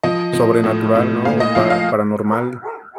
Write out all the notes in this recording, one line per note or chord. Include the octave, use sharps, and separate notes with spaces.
F3 D#5
F3
A2
A2
A#2 F5
D#5
F3 F5
F5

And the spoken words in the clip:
sobrenatural, ¿no? O paranormal